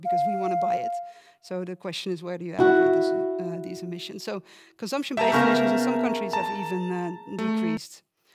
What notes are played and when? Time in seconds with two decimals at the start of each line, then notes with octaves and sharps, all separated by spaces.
0.05 F5
2.59 E4 F#4
5.17 G3 E5 A5 A#5
5.32 C#3 A#3 B3 A#4 C#6 G6
6.33 A5 A#5
7.38 A3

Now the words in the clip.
because we want to buy it. So the question is, where do you allocate this, uh, these emissions? So consumption-based emissions in some countries have even uh, decreased,